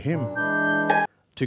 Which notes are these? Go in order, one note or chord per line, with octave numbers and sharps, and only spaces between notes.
F#2 A#2 D4
E3 G#3 D4 B4 G6
G#5